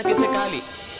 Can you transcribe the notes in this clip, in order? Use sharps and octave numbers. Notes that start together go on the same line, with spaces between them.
F#4
A4
C4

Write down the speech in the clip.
ಕಿಸೆ ಖಾಲಿ.